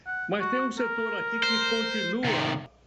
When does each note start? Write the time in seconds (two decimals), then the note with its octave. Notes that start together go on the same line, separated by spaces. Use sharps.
0.07 F#5
0.40 F#4
0.79 A#4
1.43 C5
2.25 C3 D#3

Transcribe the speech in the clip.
Mas tem um setor aqui que continua